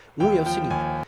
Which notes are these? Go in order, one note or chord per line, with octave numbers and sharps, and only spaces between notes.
D#2 G5
F3 G5
D#2 G#5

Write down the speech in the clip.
Unha é o seguinte: